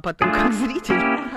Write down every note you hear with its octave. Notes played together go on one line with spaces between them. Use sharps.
A3 D4 F4 G#4
A#3 C#4 E4 G4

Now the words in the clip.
потом как зритель.